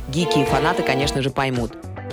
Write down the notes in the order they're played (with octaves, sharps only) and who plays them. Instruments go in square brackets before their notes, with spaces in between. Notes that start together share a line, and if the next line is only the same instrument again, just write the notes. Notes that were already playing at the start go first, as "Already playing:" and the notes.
[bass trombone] A#3 [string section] F4 A4
[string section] E4 G4
E4 G4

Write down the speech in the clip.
Гики и фанаты, конечно же, поймут.